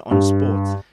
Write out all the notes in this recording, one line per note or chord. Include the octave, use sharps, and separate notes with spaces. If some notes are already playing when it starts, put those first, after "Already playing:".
G2